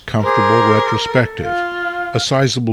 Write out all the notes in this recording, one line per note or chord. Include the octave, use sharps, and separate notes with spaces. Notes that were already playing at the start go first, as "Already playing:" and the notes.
G#4 A#4 C5 D6
A4
F4 F5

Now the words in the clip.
comfortable retrospective. A sizable